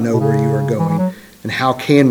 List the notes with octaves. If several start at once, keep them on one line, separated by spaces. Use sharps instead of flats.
B2
C#3
E3
E3
F#3